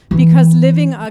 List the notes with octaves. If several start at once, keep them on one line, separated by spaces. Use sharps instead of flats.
E3